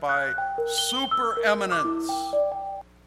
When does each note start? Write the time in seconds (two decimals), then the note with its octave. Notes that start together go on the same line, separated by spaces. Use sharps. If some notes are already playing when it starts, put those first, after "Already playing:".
0.09 F#6
0.38 G5
0.58 A#4
0.78 G7
1.11 E6
1.37 A#4
1.72 D6
1.85 E4
2.09 G5
2.33 D5
2.52 G5